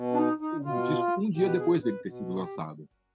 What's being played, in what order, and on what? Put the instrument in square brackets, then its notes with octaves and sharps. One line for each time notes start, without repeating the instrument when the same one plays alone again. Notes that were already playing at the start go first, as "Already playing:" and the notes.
Already playing: [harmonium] B2
D4
D#4
D#4
B2 F4
B2 G4
B4
G#4
B4
B2
G4